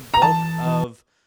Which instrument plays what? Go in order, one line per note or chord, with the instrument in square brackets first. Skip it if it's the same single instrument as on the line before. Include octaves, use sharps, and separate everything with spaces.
[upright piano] A#5
[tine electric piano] E3 [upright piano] A5
[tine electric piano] E3